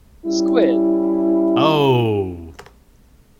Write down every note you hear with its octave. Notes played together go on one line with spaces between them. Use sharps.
G3 C#4 E4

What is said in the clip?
The squid Oh,